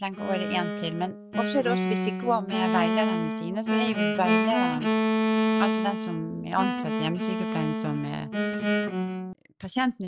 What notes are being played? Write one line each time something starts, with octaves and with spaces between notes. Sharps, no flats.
G#3
G#3
F#3
A3
A3
G#3
A3
B3
A3
B3
A3
A3
G#3
G#3
F#3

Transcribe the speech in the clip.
tenker å, er det én til. Men også er det også hvis de går med veilederne sine, så er jo veilederen, altså den som er ansatt i hjemmesykepleien, som er pasienten